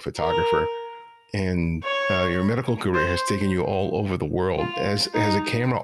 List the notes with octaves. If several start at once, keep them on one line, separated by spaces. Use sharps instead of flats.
A#4
C#5
C5
F4
D#4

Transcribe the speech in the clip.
photographer, and uh, your medical career has taken you all over the world. Has has a camera